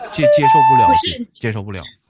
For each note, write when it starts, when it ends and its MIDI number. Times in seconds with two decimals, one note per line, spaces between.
0.23 0.37 74
0.43 0.98 81